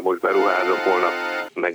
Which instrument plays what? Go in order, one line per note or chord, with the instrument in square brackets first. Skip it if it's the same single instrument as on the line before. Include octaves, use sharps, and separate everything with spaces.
[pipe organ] C4 D#4 F4 A4 F5 F#5